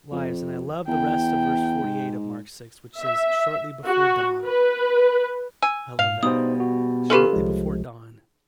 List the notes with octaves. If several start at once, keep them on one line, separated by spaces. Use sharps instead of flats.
F2
E2 G5
G#2
E5
F#4
B4
G#5 E6
G#2 F5
B2 G3 D#4 C5 D#6
F#4
C#4 F4 G4 A4 B4
C2 F3 G#3